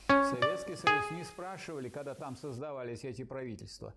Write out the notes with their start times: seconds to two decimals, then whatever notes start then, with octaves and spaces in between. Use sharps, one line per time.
0.10 C#4
0.42 D5
0.87 G#4